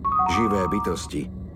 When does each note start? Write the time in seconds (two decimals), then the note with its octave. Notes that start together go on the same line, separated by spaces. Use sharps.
0.05 C#6
0.12 D#6
0.19 F#5
0.26 A#5
0.34 D6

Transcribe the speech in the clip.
živé bytosti,